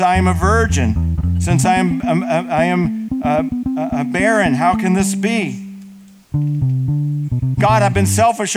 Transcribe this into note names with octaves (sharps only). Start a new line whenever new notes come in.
F2
E2
F2
E2
E2
F2
C3
A3
B3
C4
B3
B3
A3
C4
B3
C4
B3
C4
B3
C4
B3
A3
G3
D3
C3
D3
B2
C3
C3
B2
G2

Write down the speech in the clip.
I am a virgin, since I am, um, uh, I am a, a barren, how can this be? God, I've been selfish